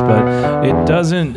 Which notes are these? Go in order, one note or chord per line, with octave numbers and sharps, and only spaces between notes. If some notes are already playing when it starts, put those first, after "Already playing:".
Already playing: B2
F#5
B3
F#5
D3 F#5
E2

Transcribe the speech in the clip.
But it doesn't.